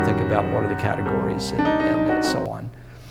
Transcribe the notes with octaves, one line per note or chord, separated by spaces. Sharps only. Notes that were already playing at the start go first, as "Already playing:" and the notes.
Already playing: F#2 D#3 G3 F#4
C2 C3 G3 A#3
D4
D#4
D#4
D#4
F#4
F#3 C4 F#4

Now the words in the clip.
Think about what are the categories and, and uh, so on.